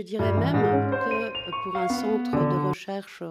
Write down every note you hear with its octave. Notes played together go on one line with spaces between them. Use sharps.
G2
E3
G#2
C#4
C5
D#7
F7
C#6
F5
B3
D3